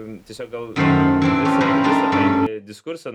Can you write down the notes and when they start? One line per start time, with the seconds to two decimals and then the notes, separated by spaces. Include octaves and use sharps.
0.76 F#2 D#3 A3 C5 F5 F#5
1.22 E3 C4 D4
1.45 C#4 F4 G4
1.60 F3 C#4 E4 B4 C5 A#5
1.84 A3 D4 D#4 F4 A#4
2.12 G2 A3 C#4 D5 E5